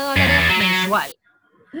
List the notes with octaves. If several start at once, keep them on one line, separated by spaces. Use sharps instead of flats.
F#2
E2
E2
F#3
F#3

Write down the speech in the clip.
dólares mensual.